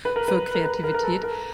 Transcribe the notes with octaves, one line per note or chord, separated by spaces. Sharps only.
B4
A#4
B4
A#4
B4
A#4
A#4
A4
A#4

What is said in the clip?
für Kreativität.